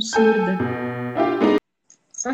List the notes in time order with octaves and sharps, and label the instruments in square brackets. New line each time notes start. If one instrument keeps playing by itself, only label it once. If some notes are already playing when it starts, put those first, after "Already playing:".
[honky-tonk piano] A4 G#5 G6
B2
D4 E4 F4 G4
G#3 B3 D4 D#4